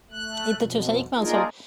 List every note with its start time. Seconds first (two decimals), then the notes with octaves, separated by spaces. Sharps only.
0.11 A3 F#6
0.53 F2 B2
1.16 A#3 D4 D#4 F4 G#4 A#4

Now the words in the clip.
Inte tusan gick man som,